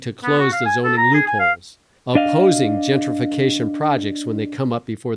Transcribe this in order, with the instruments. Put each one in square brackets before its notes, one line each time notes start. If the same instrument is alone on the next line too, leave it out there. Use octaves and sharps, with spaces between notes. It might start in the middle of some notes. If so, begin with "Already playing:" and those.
[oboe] B3
F#4
F5
G#5
A4
A#5
G#4
G#5
F5
[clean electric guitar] D4 D#5 F5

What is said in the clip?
to close the zoning loopholes, opposing gentrification projects when they come up before